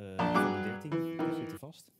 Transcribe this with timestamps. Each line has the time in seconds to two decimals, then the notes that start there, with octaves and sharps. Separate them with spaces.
0.19 A#1 D4 A5
0.34 G2 F#3 G#4 D6 F#6
0.92 E3
1.19 D#3 E3